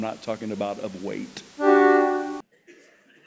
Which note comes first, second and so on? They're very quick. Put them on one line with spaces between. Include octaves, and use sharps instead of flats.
D4 G4 F#4